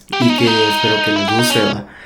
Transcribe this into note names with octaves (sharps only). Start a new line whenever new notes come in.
G4
E4
D#4
C#4
D#4
E4
G4
D#4
C#4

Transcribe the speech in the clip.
y que espero que les guste, ¿va?